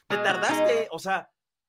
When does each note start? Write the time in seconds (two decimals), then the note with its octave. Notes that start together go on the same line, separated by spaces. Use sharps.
0.10 B2 G#3 G#4
0.29 F#4
0.49 B2 G#3 D#4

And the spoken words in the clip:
¿Te tardaste? O sea,